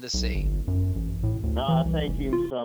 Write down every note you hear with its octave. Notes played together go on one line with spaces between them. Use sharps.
B1
G1
F#2
A1
A2
D2
E3
C2
F1
F4